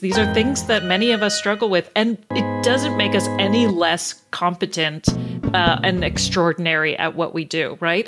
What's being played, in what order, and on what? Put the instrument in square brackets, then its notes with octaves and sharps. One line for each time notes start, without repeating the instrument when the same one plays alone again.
[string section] F2 G#2 E3 [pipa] A#4 G5
[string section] D#5 F#6
[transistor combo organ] G#2 B3 D#4 C5 G#5 B5
[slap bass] B2 F3 A3
G#2 A3 C#4
A#2 C#3 A3 B3
A#1 D#2 G3
B1 F#2